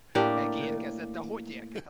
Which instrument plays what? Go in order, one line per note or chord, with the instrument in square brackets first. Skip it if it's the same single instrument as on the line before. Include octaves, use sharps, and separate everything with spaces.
[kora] A2 A#3 D4 G4